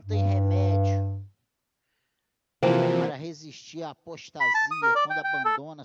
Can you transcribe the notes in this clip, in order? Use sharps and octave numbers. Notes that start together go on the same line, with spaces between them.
G2
C3 E3 F3 A#3 C4 E4 F#4 F5
B5
A5
D#6
A#4
D5
G5
G5
A4